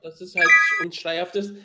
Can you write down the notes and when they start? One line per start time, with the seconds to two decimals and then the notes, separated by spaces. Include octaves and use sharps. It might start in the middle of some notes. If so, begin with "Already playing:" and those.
0.37 D7
0.41 G#6
0.45 D#6
0.49 B6